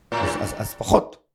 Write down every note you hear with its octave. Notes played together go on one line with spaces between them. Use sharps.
A2
G2